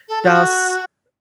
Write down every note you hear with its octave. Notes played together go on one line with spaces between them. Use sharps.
A4
F#4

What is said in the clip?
das